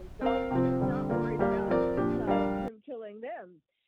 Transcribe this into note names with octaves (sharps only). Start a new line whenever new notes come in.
C4 A#4 F5
C3 F3 C4
D3 G3 C4
D3 A#3 F4 D5
G3 A#3 G4 D5 F5
F3 C4 A#4 D5
A#2 F3 D4 G4
G3 D4 A#4 F5